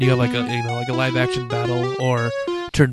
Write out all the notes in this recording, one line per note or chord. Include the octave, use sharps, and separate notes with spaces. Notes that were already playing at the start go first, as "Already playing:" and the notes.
F#4
B3
G#5
F#5
E4
F#4
G#4
F4
G4
B6
C#5
F4